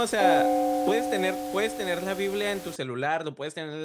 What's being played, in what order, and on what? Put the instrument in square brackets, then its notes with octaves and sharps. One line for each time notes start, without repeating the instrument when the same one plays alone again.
[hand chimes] D4 C5 F#5 G5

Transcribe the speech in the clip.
O sea, puedes tener, puedes tener la Biblia en tu celular, lo puedes tener en